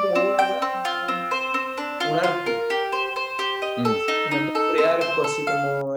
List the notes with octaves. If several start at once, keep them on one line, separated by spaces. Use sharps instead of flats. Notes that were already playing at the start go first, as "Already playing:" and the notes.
Already playing: D5
C4
G5
C4
F4
C4
C5
C4
D4
F4
F4
A#4
G4
C5
C5
G4
D#5
A4
D#4
D#4
A4
C4
C5
A4
F5